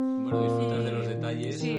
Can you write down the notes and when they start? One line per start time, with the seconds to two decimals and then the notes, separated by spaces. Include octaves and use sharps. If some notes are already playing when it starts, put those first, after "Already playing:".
Already playing: C4
0.31 A#2
0.74 A#2
1.17 D#3
1.60 D#3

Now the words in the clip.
Bueno, disfrutas Y- de los detalles, sí.